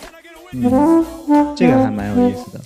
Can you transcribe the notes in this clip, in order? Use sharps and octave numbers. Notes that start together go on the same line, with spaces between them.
B3
C4
D4
E4
D4
B3
C4
B3